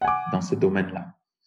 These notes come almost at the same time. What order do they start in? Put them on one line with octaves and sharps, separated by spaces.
F#5 G#5 D6